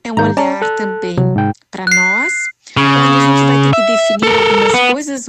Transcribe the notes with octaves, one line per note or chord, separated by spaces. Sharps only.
G#2 D#3 A#3 A#5 G6
C#4 D5 A5 A#5
A4 F#6
C3 F#3
G#2 G5
F#6 C7
C#3
E5
A4 A#4
B3